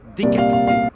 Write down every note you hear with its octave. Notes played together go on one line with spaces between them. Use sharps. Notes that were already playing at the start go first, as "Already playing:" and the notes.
C2 A#2 G3 A#3 D5
F5
F5
F5